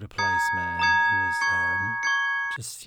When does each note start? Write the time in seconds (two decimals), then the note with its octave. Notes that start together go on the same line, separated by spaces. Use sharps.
0.18 A#5 D#6 G#6 C#7
0.79 A#5 D#6 G#6 C#7
1.41 C#6 G#6 C#7
2.03 C#6 G#6 C#7